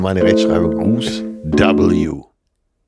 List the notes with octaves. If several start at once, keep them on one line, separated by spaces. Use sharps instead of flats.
A3 E4 A4 C5
A3 D4 F#4